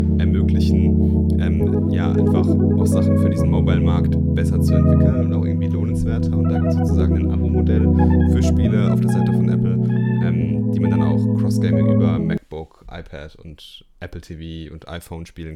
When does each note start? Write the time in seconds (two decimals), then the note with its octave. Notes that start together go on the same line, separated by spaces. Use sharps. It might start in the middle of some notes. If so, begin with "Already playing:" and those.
Already playing: E2 D#3 F#3 A3
1.60 F#2 D#3 G#3 B3 G#4
1.67 F#4
1.74 G#4
1.82 E4
2.15 G#4
2.26 G#4
2.36 F#4
2.47 E4
2.60 F#4
2.71 G#4
2.81 A4
2.92 C#5
3.36 E2 C#3 E3 G#3 B3
4.68 D#5
5.12 F#2 E3 B3
6.44 E5
6.55 F#5
6.62 D#5
6.67 E5
6.77 F#5
6.89 E2 D#3 F#3 B3 G#4
6.99 F#4
7.11 E4
7.21 D#4
7.54 F#4
7.76 A4
7.99 G#5
8.10 A5
8.20 G#5
8.43 E5
8.64 B2 F#3 A3 D#5
8.86 E5
9.09 G#5
9.89 G#5
9.96 A5
10.41 A2 G#3 B3
10.85 A5
11.73 C#5
12.17 E3 G#3